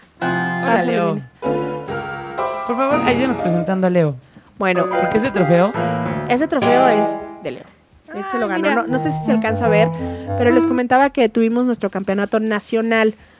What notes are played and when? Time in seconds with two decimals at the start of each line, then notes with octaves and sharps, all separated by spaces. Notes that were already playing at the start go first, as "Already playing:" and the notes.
0.21 C3 F3 E4 F4 G#4 F#5 G5
1.42 D3 A3 C#4 F4 B4
1.88 C#2 A#4 F6
2.38 C5 E5 G5 B5 D6
2.90 C2 A#3 C#4 A#5 D#6 D7
3.05 F#1 C2 G#4
3.39 D4 D#4 F5
4.75 F#3 C#5 D5 D#6
4.91 B4 D#5 F5 G5 B5
5.34 G4 G#4 F5
5.74 A2 E3 A#3
6.05 D2
6.62 E3 G3 G#3
8.47 E4
8.89 D#3
9.24 A3
9.47 G2
9.64 E3
9.97 F2
10.24 G2
10.49 E4